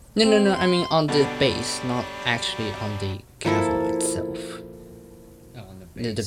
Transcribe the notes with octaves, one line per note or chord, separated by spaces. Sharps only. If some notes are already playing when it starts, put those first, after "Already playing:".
C4
C6
B2 D3 F#3 G3 D4
F3 A#3 E4 A4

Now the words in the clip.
No, no, no. I mean on the base, not actually on the gavel itself. Oh, on the The, base.